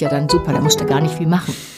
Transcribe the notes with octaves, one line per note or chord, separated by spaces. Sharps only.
E3 E5
G3 B4
G2 B4
A4
B3 G#4
G4
E3 F#4